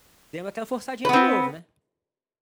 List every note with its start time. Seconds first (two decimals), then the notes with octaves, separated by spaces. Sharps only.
1.05 B4
1.09 B3
1.13 C4